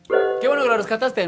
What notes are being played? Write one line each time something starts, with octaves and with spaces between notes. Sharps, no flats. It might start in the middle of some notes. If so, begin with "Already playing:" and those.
G4 A4 B4 C5 D#5 F#5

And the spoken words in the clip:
Qué bueno que lo rescataste.